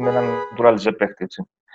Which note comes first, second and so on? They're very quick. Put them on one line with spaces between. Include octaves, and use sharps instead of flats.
G#4 B4 B5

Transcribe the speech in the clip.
με έναν naturalize παίχτη